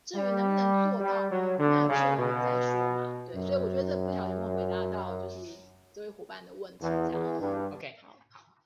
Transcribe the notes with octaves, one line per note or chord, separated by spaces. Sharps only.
G3
G3
F#3
D3
C#3
B2
F#2
E2
E2
G2